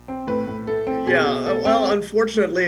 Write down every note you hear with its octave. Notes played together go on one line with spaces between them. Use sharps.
C4
A2 B4
A2
A3 A4
C4
B2 G#4
B2
A3 A4
C4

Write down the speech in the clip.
Yeah, uh, well, unfortunately,